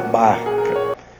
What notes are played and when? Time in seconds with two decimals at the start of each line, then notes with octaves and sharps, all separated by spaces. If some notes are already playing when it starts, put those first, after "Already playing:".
Already playing: A#2 F#3 C#4 F#5
0.33 A#4
0.46 G#4
0.58 A#4
0.76 C#5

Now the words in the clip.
barca,